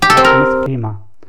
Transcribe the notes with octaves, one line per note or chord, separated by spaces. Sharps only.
G4
A4
C4
A#4